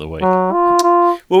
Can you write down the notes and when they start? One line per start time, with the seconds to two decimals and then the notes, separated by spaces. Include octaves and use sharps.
0.22 F#3
0.52 F4
0.83 F4